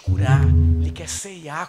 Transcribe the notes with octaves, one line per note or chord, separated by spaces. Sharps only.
F#2
G2
C#3
E2